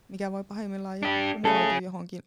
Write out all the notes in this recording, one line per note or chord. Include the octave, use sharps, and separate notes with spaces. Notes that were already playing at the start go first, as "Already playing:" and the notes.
D4 G4
A3 C#4 G#4 A4